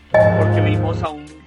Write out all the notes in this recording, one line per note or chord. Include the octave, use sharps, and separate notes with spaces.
D#2 G#2 F3 D#5 G#5